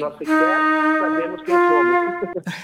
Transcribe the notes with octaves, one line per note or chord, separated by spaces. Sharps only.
D#4
F4